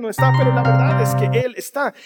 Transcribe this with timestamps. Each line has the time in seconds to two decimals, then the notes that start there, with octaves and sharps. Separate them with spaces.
0.18 C3 A#5
0.34 C6
0.41 G3 C4
0.65 C3 F5
0.87 G3 C4
1.10 C3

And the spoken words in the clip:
no está, pero la verdad es que Él está.